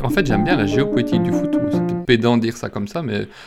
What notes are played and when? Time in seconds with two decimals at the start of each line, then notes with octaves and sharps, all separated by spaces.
0.10 D3
0.29 F3 G5
0.51 D3
0.71 G#3
0.92 D4
1.12 F3
1.32 D4
1.53 D4
1.73 F3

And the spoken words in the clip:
En fait, j'aime bien la géopolitique du foot. C'est peut-être pédant de dire ça comme ça, mais